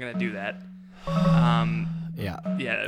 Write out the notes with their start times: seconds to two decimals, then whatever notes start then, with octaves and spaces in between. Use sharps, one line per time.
0.14 F#3
1.07 E3
1.16 F#3
1.25 E3
2.46 F#3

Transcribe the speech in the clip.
going to do that." Um, yeah. Yeah,